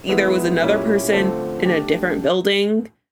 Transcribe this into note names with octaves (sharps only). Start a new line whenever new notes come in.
E3 G#3 B3 E4
A#2 G3 A#3 C#4 E4
D3 F3 A3 C4
A3 D4 G4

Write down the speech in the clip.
either was another person in a different building